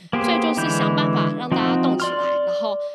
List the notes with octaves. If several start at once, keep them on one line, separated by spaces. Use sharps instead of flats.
A#3 B3 G4 G#4 C5
D3 E3 G#3 E4 G6
F3 C4 D#4 F#4
D5 C6 F6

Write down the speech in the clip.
所以就是想办法让大家动起来，然后